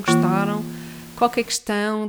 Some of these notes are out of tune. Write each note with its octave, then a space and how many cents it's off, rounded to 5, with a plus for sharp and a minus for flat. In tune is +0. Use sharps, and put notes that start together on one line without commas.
E3 -20 A#3 +10 F4 -20